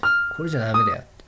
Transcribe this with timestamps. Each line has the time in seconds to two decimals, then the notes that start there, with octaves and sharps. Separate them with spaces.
0.03 F6
0.74 D#6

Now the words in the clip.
「これじゃダメだよ」って。